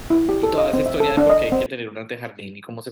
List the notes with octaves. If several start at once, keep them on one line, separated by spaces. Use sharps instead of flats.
E4
G4
A4
D#5
C4
E5
A4
D4
D#5
C4